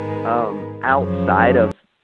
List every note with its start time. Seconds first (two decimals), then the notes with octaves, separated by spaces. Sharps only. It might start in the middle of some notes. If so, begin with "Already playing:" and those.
Already playing: G#2 D#3 G#3 B3
0.87 F#2 C#3 F3